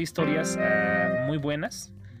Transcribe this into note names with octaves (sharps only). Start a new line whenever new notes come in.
F3 G3 C4
D#5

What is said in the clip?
historias ah, muy buenas,